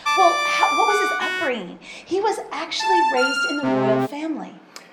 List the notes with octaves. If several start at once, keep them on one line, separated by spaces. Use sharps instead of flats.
A5 D6
D5
F#5
F#4
A5
F6
C3